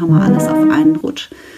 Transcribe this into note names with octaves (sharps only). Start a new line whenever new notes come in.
D#3
G3
B3
D#4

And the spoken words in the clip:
haben wir alles auf einen Rutsch